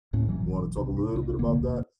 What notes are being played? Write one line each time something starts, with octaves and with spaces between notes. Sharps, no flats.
D#2 A2 C#4
G#1 B2 E3 F#3
C2
C2
F1 E2 D3 A#3
E1 D#2 B2 A#3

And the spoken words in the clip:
You want to talk a little bit about that?